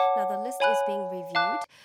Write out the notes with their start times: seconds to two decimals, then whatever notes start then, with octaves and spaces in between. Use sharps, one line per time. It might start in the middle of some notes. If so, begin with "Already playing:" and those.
Already playing: C#5 F#5 A5 D6
0.60 C#5 G#5 B5 F#6
1.35 F5 A5 D6 F#6